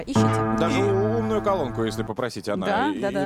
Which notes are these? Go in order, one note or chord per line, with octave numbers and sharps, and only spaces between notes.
A2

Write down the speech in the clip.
Ищите. Даже у- умную колонку, если попросить она, Да, и, да, да.